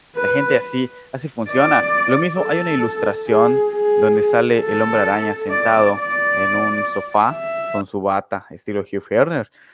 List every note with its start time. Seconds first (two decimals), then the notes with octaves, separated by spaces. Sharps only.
0.16 B4
1.49 D5
2.38 A4
3.27 G#4
3.72 G#4
4.61 A4
5.50 D5
5.94 D5
7.28 E5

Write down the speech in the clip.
La gente así, así funciona. Lo mismo, hay una ilustración donde sale el hombre araña sentado en un sofá con su bata, estilo Hugh Hefner,